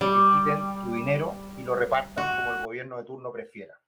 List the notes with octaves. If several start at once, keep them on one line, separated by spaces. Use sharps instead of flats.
G3
F#4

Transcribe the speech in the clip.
de que quiten tu dinero y lo repartan como el gobierno de turno prefiera.